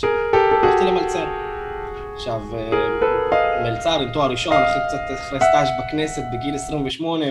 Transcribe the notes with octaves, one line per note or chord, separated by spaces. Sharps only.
G#4 A#4
G4 A4
A4
F#4 G#4
G#4 A#4
A4 B4
D#5 F5
D#5 F5
E5 F#5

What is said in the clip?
שלי. הלכתי למלצר. עכשיו, אה, מלצר עם תואר ראשון, אחרי קצת, אחרי סטאז' בכנסת בגיל 28